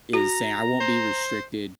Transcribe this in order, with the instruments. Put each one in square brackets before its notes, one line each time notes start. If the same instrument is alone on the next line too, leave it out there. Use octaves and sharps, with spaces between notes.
[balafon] F#4 [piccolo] A#5
[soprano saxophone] C5